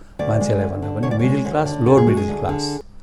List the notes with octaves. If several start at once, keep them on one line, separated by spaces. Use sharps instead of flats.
D2 D5
G#3
D2
D3
D2 C#5
D5
G#3 C#5
D2
D3
D2 A4
G#4
G#3 F#4
G#4
D2
D3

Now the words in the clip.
मान्छेलाई भन्दा पनि middle class lower middle class